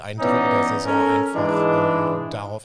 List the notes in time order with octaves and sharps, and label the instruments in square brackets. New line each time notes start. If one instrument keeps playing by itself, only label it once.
[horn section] E3 B3 C#4 D#4 D5
C#4 A4 A#4
G#2 E3 G#3 D4